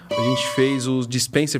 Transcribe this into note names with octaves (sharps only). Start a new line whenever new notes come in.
D5 B5 C#6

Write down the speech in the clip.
A gente fez os dispenser.